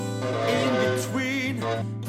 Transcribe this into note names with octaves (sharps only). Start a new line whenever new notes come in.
B2
A2
E3
D3
C3
B2
A2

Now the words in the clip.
in between.